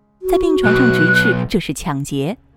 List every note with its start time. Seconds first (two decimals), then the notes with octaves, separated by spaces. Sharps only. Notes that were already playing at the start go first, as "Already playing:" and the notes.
0.22 F#4
0.64 B1 F#6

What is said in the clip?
在病床上直斥这是抢劫。